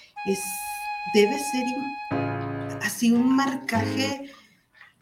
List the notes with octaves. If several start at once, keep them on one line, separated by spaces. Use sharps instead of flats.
G#5
A1 C#3 F4
C3
G#2 G#3 A3 C4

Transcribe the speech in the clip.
es- debe ser así un marcaje